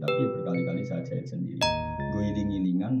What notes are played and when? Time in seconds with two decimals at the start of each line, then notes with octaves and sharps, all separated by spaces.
0.08 G4 B4
0.54 C3 C#7
1.61 G1 D#2 A2 D#5 A#5
1.98 C#2 A6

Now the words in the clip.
tapi ya berkali-kali saya jahit sendiri gue iling-ilingan